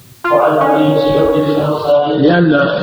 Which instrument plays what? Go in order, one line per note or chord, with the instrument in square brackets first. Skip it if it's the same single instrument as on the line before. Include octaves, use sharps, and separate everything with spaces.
[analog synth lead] F4
C#4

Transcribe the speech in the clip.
وعن ابي مسعود لأن